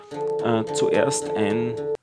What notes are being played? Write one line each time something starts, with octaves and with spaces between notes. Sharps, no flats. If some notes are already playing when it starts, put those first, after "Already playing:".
Already playing: G#4
D3 F3
E2
D3 F3
E2 A4
D3 F3
E2
D3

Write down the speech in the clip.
äh, zuerst ein,